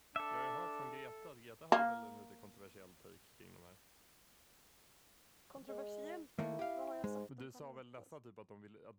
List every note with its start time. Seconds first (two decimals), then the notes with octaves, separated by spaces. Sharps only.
0.16 D4 A4 E5
1.72 A#3 F5
5.69 G#3
6.39 D#3 A3 A#3 E4
6.59 G4 F5
7.04 G#2 G#3